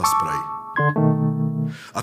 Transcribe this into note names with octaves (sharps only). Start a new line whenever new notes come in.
A5 C#6 D6 E6
D3 D4 C6 G#6
B2 D#3 A3